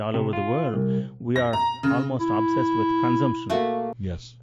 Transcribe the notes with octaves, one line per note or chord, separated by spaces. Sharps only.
C3
F4
C2
A#6
A#5
C#3
E4
A3 A#3 F#4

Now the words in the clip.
all over the world, we are almost obsessed with consumption Yes.